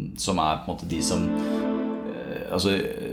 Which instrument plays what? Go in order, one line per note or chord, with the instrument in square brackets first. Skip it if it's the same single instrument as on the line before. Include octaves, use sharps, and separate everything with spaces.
[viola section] A3 C4 D4 E4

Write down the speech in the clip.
som, er på en måte de som eh, Altså